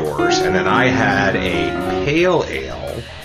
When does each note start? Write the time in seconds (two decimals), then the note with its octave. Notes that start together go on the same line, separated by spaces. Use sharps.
0.19 F4
0.29 D#3 F#4
0.50 F#3
0.70 C3
0.91 C#2
1.12 F#3
1.33 F#2
1.54 D#3 F4
1.75 F#2
1.86 F#4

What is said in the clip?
yours. And then I had a pale ale